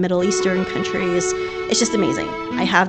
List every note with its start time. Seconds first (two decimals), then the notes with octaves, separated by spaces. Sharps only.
0.21 F#4 A4
0.41 A4
0.55 B4
0.62 A4
0.82 A4
1.01 A4
1.81 E4
2.51 B3